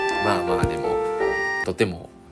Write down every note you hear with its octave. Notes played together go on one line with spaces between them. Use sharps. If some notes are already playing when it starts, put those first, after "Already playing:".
Already playing: G4 A5
F4
A#4
A4
G4 A#5